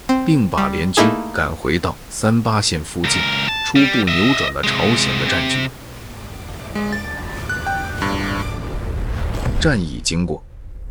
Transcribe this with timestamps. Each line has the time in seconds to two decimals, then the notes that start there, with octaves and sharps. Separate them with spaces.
0.09 C4
0.58 G3
0.97 A3 A#3 D#4 E4 G#4
3.04 C#2 A#4
3.48 A5
3.76 G3
4.08 D#5 E5
4.64 C3 G#3
5.27 C3
6.75 G#3
6.92 A6
7.49 F#6
7.66 G5
8.02 G2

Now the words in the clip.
并把联军赶回到三八线附近，初步扭转了朝鲜的战局。战役经过：